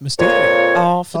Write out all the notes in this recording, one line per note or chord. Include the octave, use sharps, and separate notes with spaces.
F2 A#2 C#5